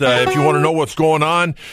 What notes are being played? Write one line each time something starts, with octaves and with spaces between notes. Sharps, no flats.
B3
A4
F#4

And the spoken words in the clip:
Uh, if you want to know what's going on